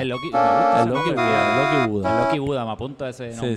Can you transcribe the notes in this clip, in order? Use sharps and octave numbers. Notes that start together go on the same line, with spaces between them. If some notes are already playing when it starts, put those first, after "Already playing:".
C#6
A#3 C#4 D4 A4
B4 C#6
E4 F#4 F5 D#6
C#4 E4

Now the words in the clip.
El Loki, y me gusta El ese Loki nombre, Buda, fíjate. el Loki Buda. El Loki Buda, me apunto a ese nombre.